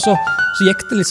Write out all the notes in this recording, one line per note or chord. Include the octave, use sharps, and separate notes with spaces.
G5
A5
F6
F#6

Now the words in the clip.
så, så gikk det litt